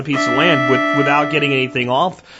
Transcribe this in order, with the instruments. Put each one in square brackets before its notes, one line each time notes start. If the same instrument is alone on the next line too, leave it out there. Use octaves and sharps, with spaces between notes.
[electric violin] D4 E5